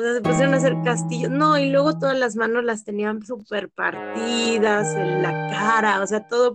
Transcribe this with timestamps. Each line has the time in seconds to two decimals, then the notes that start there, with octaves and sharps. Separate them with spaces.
0.24 E3 G#3 D#4 G4 C#5
3.93 G#2 F#3
4.80 D#3 D4 G5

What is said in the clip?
sea, se pusieron a hacer castillos. No, y luego todas las manos las tenían súper partidas, en la cara, o sea, todo